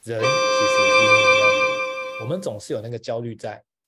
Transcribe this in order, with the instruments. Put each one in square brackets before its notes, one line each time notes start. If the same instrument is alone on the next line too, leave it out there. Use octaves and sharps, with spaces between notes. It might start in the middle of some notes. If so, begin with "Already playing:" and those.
[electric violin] C5 D6